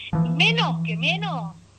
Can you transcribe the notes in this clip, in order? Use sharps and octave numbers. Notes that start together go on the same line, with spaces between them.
E3 F3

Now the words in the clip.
Y menos que menos